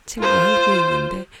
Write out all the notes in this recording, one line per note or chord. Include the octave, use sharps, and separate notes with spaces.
F4 C5